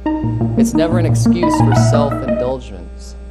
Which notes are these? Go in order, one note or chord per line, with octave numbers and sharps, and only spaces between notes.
D#4 A#5
A#2
A#2
A#3
D#4
A#2
A#2
A#3
D#4 B5
A#5
A#2 G#5
F#5
A#2 E5
A#3 D#5
D#4 E5
A#2 D#5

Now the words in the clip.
It's never an excuse for self indulgence.